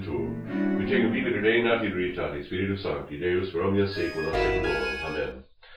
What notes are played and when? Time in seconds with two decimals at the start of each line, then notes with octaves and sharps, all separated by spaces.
0.12 A#2 E3 A3
0.46 G3 C#4 D4 E4 F#4
0.82 G3 G#3 A#3 C4
1.26 C#3 A3
3.91 D#5 G#6
4.33 G1 E4 F#4 A#4 B4 D#5 F5 E7
4.64 F#5 G#5 F6 G#6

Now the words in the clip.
tuum, qui tecum vivit et nati veritati, Spiritus Sancti, Deus per omnia saecula saeculorum. Amen.